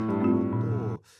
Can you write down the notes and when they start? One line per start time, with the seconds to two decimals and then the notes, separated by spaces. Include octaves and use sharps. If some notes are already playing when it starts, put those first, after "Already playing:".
Already playing: A2
0.08 G2
0.20 A3 C4 F4
0.31 A2
0.53 A#2